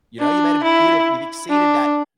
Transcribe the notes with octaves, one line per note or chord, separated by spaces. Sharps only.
D4
E4
D4